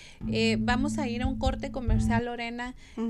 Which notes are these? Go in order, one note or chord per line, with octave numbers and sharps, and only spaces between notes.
A2
A2